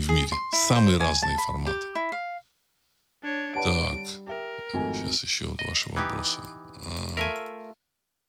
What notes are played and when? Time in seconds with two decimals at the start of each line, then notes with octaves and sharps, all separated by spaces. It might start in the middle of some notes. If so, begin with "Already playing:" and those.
0.09 G#4
0.32 C6
0.53 E4
0.75 C5
1.00 G#5
1.22 A5
1.38 B5
1.67 G4
1.95 E4
2.12 F5
3.23 D4 C#5
3.55 G4 B4 C#5 D5 F#5 A5 D7
3.92 G3
4.27 G4 A#4 E5 G5
4.74 G#1 F2 A3 F#4 G#5
5.59 D#5
5.96 E3 B3 D#4 G4
7.17 A3 F4 A#4 E5 G#5